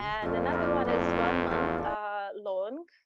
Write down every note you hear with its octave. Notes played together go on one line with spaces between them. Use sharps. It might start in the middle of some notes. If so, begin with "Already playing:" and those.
F2 A#2 A3 C#4 F4
A#3 E4 A#4 D5
F2 E3 A3 D4
A3 C#4 F4 C#5
E2 F3 C#4 F4 A4
E3 A3 D4